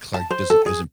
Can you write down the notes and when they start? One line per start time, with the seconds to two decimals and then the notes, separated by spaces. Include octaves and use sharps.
0.14 A5
0.31 C5
0.50 A4
0.66 G#4